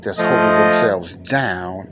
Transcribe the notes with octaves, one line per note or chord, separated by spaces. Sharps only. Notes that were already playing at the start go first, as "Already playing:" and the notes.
F3 A3 F4 D#5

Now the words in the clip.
that's holding themselves down